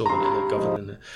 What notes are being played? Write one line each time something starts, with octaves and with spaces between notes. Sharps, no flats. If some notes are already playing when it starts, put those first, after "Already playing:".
A#5
G2 C6
F3 G#3 D#4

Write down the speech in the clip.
over at the Govan in the